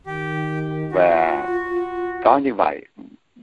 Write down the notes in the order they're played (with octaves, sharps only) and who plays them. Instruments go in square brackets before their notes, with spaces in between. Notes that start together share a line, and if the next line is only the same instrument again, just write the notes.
[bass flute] D#3 [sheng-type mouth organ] G4
[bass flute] F4 [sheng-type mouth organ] F#4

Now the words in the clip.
Và có như vậy